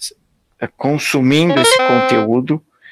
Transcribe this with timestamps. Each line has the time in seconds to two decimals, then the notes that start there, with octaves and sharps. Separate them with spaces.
1.49 C#4
1.56 E4
1.64 A#4
1.71 C5
1.79 C4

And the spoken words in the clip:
eh, consumindo esse conteúdo